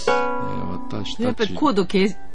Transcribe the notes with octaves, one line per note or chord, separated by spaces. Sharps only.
B3 C#4 B4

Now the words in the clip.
えー、私たちやっぱり高度経